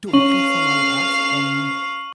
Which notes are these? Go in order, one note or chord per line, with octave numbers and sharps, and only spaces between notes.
C#4 F5 C#6 F7 F#7